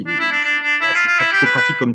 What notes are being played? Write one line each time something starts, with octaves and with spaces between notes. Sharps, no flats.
D4
E4
D4
D4
D4
E4
F4
F4
E4
G4
B4
B4